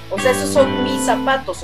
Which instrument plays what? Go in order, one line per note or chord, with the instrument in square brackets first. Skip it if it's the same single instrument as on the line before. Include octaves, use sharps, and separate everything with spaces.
[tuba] G2 [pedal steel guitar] G4 C#5
[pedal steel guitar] A3 B4 [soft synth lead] C4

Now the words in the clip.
O sea, esos son mis zapatos.